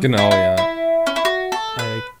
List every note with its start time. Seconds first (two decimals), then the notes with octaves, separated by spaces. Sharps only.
0.18 E4
0.31 E4
0.57 E4
1.07 C#4
1.16 E4
1.25 F#4
1.52 A4
1.79 B4